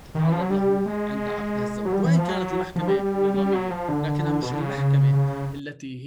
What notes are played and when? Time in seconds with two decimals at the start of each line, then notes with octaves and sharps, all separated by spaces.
0.15 D#3
0.24 E3
0.32 F3
0.41 F#3
0.50 G3
0.86 G#3
1.85 F#3
1.92 G3
2.04 E3
2.17 F3
2.28 F#3
2.76 F3
2.88 G3
2.99 G3
3.34 G3
3.53 F#3
3.71 F3
3.88 D3
4.42 B2
4.52 D3
4.59 C#3
4.77 C#3
5.13 C#3